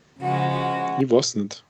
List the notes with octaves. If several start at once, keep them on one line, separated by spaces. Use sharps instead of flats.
C#3 F3 G#3 F#4
F#4